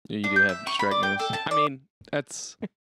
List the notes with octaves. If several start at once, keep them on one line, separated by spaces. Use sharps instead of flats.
D4
G6
E5
C#6
B5
D5
G5
A4
A5
D5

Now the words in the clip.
You do have strike news. I mean, that's